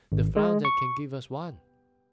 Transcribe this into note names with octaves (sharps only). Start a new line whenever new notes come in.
G#1
G#3
C#6